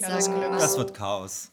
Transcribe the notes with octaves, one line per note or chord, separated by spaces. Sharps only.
G3